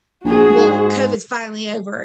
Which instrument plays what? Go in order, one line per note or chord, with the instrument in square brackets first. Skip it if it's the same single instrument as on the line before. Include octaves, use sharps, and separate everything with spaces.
[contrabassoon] A#1 [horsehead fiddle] F#4 G#4
[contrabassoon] G#2